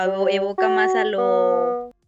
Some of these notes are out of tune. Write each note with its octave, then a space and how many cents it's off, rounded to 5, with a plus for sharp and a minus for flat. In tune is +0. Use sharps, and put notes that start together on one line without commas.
G3 -30
F#4 +25
B3 -25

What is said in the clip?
evoca más a lo